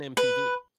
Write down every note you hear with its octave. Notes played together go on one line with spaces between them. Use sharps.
B4